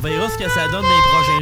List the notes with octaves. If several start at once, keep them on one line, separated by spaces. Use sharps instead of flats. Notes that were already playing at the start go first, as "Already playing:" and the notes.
A4
B4
C5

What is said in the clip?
verra ce que ça donne dans les prochains